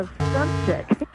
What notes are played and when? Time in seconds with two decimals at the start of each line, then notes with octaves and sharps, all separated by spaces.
0.20 F#2 D3